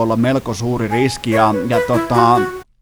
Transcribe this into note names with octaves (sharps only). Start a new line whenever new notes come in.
G#5
C#5
B4
B4
E4
F#4
F#4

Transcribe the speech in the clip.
olla melko suuri riski ja, ja tota,